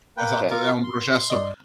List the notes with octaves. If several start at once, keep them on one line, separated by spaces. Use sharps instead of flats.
A#3 B4 G5
F4 A#4
C6
G2 D5 D#5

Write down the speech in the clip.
Esatto, cioè. è un processo,